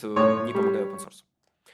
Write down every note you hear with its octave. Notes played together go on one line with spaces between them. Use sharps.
A2 C#5
G3